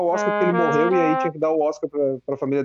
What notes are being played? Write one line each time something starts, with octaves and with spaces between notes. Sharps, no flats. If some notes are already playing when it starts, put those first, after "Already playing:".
G#3
A#3
C4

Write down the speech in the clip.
o Oscar porque ele morreu e aí tinha que dar o Oscar pra, pra família